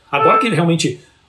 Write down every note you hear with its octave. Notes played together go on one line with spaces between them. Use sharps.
A4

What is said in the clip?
Agora que realmente.